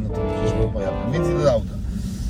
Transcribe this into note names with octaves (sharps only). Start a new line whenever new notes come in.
E3 A#3 D4 A4
G3 B3 C4 D4
F#2 D#3 F#3 C4 F4 D5